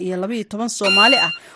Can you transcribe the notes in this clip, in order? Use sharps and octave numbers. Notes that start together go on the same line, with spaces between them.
F6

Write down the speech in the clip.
iyo labaiyo toban soomaali ah